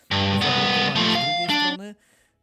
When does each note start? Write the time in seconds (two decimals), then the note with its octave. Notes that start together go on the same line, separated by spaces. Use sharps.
0.11 G2
0.41 C2 B3
0.96 F3 A3
1.15 F5
1.49 D4